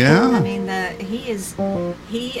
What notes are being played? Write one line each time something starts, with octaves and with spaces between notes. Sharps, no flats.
A#3
G3
F3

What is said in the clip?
Yeah. end. I mean, the he is, he